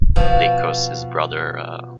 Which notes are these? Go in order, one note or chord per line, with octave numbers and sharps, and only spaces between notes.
B2 F3